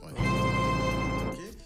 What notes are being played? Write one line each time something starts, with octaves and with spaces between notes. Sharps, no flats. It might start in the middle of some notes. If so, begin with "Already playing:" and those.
A1 C3 G3 C5 C6